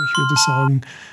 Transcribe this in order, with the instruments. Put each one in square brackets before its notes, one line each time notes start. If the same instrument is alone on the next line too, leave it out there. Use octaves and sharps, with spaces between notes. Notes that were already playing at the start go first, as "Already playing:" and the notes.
Already playing: [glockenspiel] F6
C6
A5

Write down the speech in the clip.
Ich würde sagen,